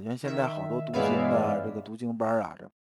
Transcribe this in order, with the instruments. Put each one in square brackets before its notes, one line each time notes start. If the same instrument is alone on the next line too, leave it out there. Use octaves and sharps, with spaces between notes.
[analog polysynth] D#3 E5
[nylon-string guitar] G2 B3 C#5 [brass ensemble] E3 G#3 [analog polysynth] D5 E5 F5